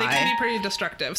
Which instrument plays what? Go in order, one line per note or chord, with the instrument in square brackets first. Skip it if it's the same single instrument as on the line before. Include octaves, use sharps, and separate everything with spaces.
[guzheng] G#5 A#5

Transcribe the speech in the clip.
they can be pretty destructive.